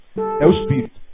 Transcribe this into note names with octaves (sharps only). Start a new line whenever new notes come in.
G3 A4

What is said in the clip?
É o Espírito.